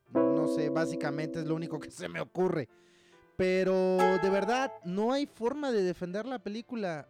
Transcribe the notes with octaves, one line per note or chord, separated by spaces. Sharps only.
C4 E4 B4 C#5
G#4 A4 E5 G#5